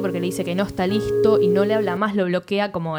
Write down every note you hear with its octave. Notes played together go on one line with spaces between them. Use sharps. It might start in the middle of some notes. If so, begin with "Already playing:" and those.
Already playing: A#2 G#3 C#4 A#4 C#5
A#2 G#3 C#4 G#4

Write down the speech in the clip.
porque le dice que no está listo y no le habla más, lo bloquea como